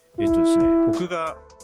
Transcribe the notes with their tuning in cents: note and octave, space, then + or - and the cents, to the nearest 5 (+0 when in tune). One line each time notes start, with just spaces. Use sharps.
E4 +10